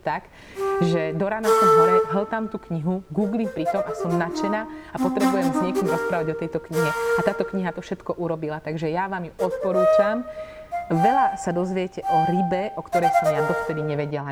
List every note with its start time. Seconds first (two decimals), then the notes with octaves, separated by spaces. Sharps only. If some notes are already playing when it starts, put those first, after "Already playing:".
0.56 G4
1.45 A4
3.21 A#4
3.44 C5
3.65 F5
3.76 D#5
3.87 A4
3.98 G4
4.10 F4
4.32 D#4
4.98 C4
5.20 C4
5.42 C4
5.54 D#4
5.75 G4
5.86 A#4
6.74 A#4
9.39 A#4
9.51 C5
9.61 D5
9.72 D#5
10.72 F5
10.93 G5
12.04 G5
12.93 F5
13.03 G5
13.13 F5
13.25 D#5
13.36 A#4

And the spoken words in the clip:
tak, že do rána som hore, hltám tú knihu, googlím pritom a som nadšená a potrebujem s niekým rozprávať o tejto knihe. A táto kniha to všetko urobila, takže ja vám ju odporúčam. Veľa sa dozviete o rybe, o ktorej som ja dovtedy nevedela